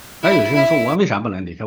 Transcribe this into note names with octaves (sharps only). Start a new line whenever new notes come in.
E4
E4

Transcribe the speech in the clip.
但有些人说，我为啥不能离开？